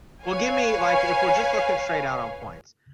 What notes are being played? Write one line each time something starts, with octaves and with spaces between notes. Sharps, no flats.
B4 C#5 F5 G#5